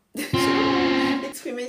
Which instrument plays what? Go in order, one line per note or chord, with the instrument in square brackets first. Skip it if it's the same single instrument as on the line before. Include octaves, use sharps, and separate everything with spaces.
[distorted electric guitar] C4 C#4 [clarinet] F4